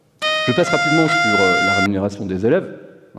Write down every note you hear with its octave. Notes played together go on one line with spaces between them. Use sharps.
D#5
F5
F5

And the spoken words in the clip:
Je passe rapidement sur euh, la rémunération des élèves.